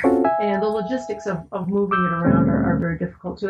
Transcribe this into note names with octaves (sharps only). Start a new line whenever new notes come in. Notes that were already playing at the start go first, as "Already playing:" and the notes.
C4 C#4 F4 F#4 A4
E5 G#5
D6 E6 G6
D2 A#2 G3 A3 C4 C#4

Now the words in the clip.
and the logistics of, of moving it around are, are very difficult too.